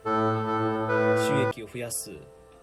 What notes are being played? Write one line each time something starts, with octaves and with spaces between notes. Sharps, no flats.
A2 A4
A2
A4
A2
A2 B4
A2